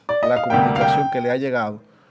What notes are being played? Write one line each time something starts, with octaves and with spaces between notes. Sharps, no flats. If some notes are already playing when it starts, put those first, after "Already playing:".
D5
D#5
F5
D2 C3 G3 A#3 G5
F5
G5